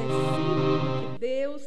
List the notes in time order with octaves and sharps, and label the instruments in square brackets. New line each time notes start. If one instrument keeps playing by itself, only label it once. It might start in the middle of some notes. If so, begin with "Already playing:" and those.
Already playing: [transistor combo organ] C3 [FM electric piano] G4
[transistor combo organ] D#3
D#3
C3
C3